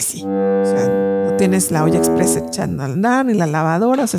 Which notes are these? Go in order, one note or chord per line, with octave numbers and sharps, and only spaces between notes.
G2
E2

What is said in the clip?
sí. O sea, no tienes la olla express echando a andar, ni la lavadora, o sea,